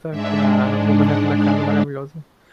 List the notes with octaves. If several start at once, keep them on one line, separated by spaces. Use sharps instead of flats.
G#2 G#3 D4 E5
F#5
G#5